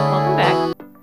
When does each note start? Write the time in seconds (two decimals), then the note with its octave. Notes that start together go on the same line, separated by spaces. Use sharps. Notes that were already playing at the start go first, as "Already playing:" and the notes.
Already playing: D3 A3 C#4 E4 G#4
0.43 E3 B3 F#4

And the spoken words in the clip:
Welcome back.